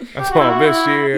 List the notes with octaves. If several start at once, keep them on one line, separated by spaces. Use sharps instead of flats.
G4
F#4
E4
F#4
E4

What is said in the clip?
I saw him this year.